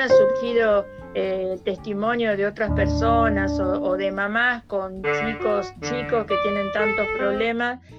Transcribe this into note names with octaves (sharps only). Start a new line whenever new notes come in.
C5
D#2 A2 D4
D3
F#4
D3
D5
A4
C4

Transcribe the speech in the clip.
ha surgido eh, testimonio de otras personas o, de mamás con chicos, chicos que tienen tantos problemas,